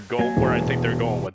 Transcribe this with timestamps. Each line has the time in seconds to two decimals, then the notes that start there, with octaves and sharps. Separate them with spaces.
0.19 F#3 A#3 G#5
0.37 E1
0.67 B2